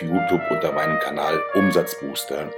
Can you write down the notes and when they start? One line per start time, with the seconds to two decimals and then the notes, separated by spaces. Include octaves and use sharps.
0.11 F5
0.39 E5
0.68 D#5
1.24 D5
1.51 C#5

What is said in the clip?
YouTube unter meinem Kanal Umsatzbooster